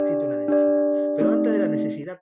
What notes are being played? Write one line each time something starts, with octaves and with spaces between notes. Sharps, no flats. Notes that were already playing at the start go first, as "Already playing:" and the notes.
Already playing: D4 G4 D5
D4 G4 D5
A3 C4 D#4 G4 D5